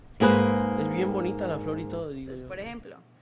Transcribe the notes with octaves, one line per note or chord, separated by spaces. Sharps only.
G#2 A#3 G#4 B4 C5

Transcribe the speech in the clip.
Sí. Es bien bonita la flor y todo. digo Entonces, yo. por ejemplo,